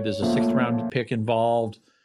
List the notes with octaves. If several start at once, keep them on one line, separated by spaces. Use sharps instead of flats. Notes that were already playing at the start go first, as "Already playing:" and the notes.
Already playing: C#5
A#2 F3 A3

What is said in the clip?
There's a sixth round pick involved.